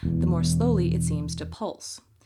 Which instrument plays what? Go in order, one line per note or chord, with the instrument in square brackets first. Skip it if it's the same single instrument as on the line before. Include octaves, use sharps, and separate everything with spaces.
[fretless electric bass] E1 E2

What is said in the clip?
the more slowly it seems to pulse.